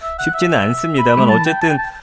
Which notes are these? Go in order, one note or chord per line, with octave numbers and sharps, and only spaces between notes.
E5
F#5
E5
B5
B5
A5
G5
A5
G5
A5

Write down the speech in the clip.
쉽지는 않습니다만 음. 어쨌든